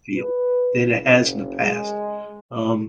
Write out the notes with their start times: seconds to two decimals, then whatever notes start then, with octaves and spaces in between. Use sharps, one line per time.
0.16 B4
0.84 F#1
1.61 G#3